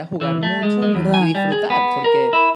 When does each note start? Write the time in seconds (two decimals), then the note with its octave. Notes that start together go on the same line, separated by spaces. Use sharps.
0.21 E3
0.43 A3
0.63 G#3
0.82 G#3
0.95 E2
1.14 G#5
1.35 G3
1.52 G#4
1.70 B3
2.04 A#4
2.33 E4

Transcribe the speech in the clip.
a jugar mucho y disfrutar, porque